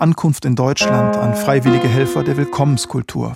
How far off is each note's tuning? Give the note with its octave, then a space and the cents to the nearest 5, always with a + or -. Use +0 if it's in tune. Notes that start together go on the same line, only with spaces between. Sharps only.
G#3 +0 C5 +20
B3 +35 F4 +0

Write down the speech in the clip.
Ankunft in Deutschland an freiwillige Helfer der Willkommenskultur